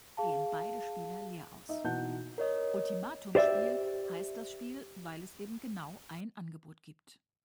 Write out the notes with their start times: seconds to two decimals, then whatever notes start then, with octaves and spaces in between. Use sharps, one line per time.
0.17 G#4 F5 A5
1.69 D#4 D#5 E5
1.84 B2 E3 D#4 F#5 A5 G6
2.38 A#4 C#5 D#5
3.35 G4 C5 D5 E5